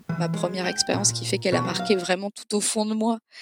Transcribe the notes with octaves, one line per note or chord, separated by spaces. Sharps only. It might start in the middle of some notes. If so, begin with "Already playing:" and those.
E3
G#3
G5
A#2
B2
F#3
F5